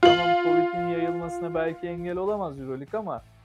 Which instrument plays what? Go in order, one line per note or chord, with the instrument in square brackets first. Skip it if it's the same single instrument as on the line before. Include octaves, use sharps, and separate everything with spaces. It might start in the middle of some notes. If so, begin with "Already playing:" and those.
[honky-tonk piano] F4 F#7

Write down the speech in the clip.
Tamam Covid'in yayılmasına belki engel olamaz Euroleague ama